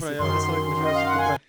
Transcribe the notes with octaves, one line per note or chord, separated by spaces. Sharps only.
F#2 D#3 C6
F#2 D#3
D#5
F5
F#5
G#5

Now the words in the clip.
Kupra, jo, visą laiką važiuoju su Kupra.